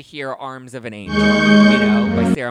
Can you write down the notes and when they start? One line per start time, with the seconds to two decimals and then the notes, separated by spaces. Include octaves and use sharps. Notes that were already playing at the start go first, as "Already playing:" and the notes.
1.04 D#2 G#3 C#6 G6 C#7
2.02 F#2 A#3